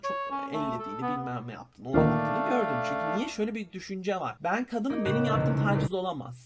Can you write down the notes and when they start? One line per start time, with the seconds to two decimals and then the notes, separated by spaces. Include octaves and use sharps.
0.04 C#5
0.31 C#4
0.53 A3
0.79 A4
1.02 B3
1.94 D2 A#2 D#3 A3 D4 F5
4.90 A#3 D#4
5.05 A2 C#3 D#4 F#6 E7
5.32 B1 E2 C3
5.74 C#2 A#2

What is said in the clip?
çok ellediğini bilmem ne yaptığını onu yaptığını gördüm. Çünkü niye şöyle bir düşünce var. Ben kadının benim yaptığım taciz olamaz.